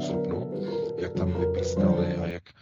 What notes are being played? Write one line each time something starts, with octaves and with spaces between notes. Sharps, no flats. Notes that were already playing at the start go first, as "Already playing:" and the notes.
Already playing: D3 F#3 B3 E5
A#4
A4
G2 D#3 G3 B4
A#4
A4
A4
F2 C#3 F#3 A4
A#4
B4
F#2 D3 F3 C5
A4